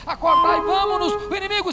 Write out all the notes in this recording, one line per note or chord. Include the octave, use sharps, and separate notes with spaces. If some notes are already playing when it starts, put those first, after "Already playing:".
E4 C6
G#4
G#4
G#4